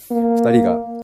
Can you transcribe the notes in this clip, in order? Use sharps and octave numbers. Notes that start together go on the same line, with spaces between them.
A#3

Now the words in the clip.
2人が、